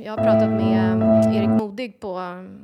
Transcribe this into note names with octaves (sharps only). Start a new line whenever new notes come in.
A2 E5
A2
A2 E5
A2